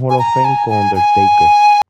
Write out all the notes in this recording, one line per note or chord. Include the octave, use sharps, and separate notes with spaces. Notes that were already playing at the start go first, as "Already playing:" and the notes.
G#5
A#5
G#5
G#5
G#5